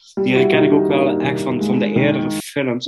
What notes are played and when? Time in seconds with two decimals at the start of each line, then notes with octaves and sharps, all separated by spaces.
0.17 G3
0.36 E4 F#4
0.53 D#3 D#4
0.71 D#4
0.89 A#3 D4
1.24 D#3
1.61 G#3
1.96 D#3